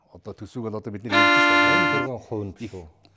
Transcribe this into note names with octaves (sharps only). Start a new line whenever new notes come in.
D4 F4